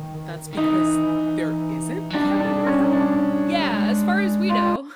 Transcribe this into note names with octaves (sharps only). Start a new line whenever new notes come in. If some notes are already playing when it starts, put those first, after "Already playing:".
Already playing: D#3
D#3
E3 D#4
F#3
G3 D4
D4
C#4
D4
G3
G#3
F4